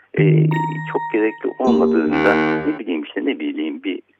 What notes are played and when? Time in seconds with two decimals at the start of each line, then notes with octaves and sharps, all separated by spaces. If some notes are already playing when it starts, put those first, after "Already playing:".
0.18 D#3
0.51 A#5 A#6
1.65 A#3 G4
2.09 D#2